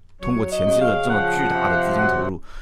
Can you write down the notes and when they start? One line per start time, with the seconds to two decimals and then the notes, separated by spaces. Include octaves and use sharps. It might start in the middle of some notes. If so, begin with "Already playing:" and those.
0.21 F#3 C#5
0.51 D#5
0.66 C#3
0.81 F5
1.10 F3 F#5
1.55 C3
1.99 F#3 F#5